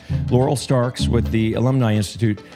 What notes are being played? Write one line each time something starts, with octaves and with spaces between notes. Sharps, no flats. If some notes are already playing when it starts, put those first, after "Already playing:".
E1 E2 C#3
D#2 C#3 G#3 C#4